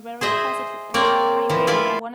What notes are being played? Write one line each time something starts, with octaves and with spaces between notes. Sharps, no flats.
G#4 C5 D#5 E5
A#3 C4 C#5 D5
E3 F3
E4 F4 D5 E5 F5